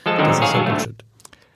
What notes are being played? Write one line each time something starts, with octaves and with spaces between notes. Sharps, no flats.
F3 G#3 A4 A5
D3 D#3 F#3 G#3 C4 D#4
G#4 C#5 F5
G2 F#3 A5
D2 A3